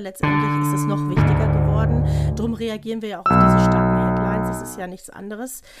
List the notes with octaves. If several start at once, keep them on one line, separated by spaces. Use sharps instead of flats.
D3
D2 G#2 D3
B1 E6